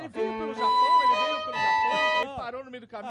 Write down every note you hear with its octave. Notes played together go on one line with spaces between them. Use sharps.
A3
B5
D#5
A5 B5
D#5 B5